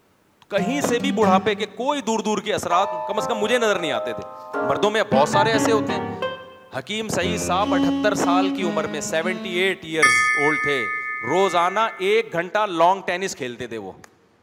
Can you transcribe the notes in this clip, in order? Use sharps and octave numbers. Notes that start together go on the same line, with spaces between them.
F3
B3 C#4
G3
F#3 G3 F#4 G4 D5
D#5 A5 B5 D6
C4
D#5
G#3 A#3 C#4 D4
A3 B4 D5
D2 B2 D#3 D4 A5
G#2 C#3 C#4 D4 F4
F2 G#2 B3 G4 A#4
C5
F2
C#4
C#4
G#3
A3
D#6 A6 C7 C#7